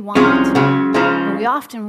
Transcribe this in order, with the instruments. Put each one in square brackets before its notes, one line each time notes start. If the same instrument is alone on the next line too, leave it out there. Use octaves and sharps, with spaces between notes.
[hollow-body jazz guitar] C2 C3 F3 G#3 C#4 G#4
C#2 C#3 F#3
C#2 C#3 F3 G#3 D#4